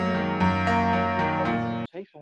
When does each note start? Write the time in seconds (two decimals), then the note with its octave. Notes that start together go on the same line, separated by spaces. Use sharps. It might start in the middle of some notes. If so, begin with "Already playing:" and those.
Already playing: F#2 F#3 A#3
0.15 D#3
0.40 F#2
0.67 A#3
0.93 F#3
1.19 D#3
1.45 A#2